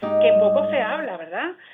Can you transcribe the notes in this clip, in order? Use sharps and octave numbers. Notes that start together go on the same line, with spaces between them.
G#2 D#4 G4
G3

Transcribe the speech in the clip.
que poco se habla, ¿verdad?